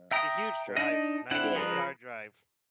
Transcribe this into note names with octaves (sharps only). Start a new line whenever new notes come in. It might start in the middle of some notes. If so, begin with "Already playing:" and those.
E5 G5 A#5 D#6
D4 D#4 D#5
C4 D4 E4 F#5
F3 G#4 A#4 B4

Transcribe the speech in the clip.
Uh, It's a huge drive, 98 Yeah. yard drive.